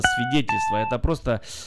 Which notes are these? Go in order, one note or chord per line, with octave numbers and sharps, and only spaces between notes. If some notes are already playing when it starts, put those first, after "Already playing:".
F#5
A5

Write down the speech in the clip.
свидетельства. Это просто